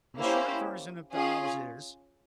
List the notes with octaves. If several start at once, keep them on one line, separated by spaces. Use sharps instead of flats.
A#3 C#4 E4 G4 C5
C#4 F4 G#4